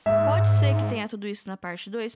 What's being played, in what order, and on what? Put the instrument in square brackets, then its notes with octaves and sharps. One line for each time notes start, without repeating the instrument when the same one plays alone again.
[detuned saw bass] G#2 [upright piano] E5